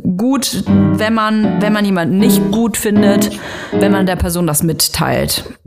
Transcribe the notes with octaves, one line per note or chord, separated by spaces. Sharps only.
G2 D#3 G3
F3 A3 D4 F#4
E3 G3 A#3 D#4 G#4
B2 G#3 C#4 E4
A#2 F#3 A#3 D#4 G#4